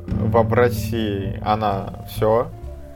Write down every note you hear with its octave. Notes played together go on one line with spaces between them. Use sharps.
F#2 A2